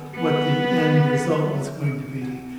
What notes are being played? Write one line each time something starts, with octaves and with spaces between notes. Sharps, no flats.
B3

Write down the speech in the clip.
what the end result was going to be